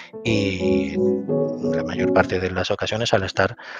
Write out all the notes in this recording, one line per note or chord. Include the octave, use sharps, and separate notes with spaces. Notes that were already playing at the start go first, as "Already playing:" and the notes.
F#3 C#4 F#4 B4
G#2 F#3 C#4 F#4 B4
G#2 F#3 C#4 F#4 B4
D#3 B3 G#4 C#5
D#3 B3 G#4 C#5
B2 F#3 C#4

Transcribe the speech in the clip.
y la mayor parte de las ocasiones al estar,